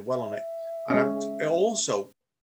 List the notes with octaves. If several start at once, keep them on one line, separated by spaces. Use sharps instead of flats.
E5
G#3 C#4